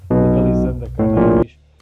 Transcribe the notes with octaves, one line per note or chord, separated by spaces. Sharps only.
B1 B2
A2
A#1 A#2